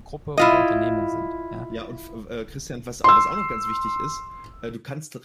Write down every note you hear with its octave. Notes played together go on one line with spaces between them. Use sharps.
E4 F4 D#5
C6 E6